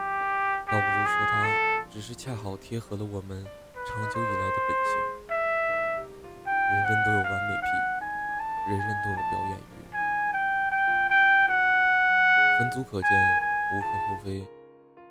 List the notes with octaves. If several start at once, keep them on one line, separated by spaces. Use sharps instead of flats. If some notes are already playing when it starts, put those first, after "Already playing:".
Already playing: G4
G4
G#4
A4
B4
C5
E5
G5
F#5
F5
F#5
G#5
A5
G#5
A5
G#5
G5
G5
G5
F#5
G#5
G#5
A5